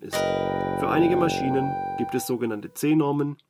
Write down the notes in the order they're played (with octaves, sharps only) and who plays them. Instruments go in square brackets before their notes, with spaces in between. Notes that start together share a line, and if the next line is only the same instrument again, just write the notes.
[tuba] F#1 [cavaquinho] A#4 B4 D#5 [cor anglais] G5